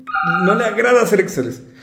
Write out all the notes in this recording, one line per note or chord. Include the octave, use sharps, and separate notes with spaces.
G5 D#6 F6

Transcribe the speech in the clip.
no le agrada hacer Exceles.